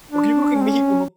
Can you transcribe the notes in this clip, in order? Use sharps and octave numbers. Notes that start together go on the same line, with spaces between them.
D4
C#4
C4
C#4